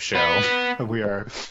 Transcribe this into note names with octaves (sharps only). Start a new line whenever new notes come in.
B3 B4